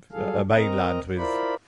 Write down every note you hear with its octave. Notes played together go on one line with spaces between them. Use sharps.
F#3 G3 G#4 A4 F5
C4 A#4 D#5 A#5
E4 F4 A#4 C5 D5 B5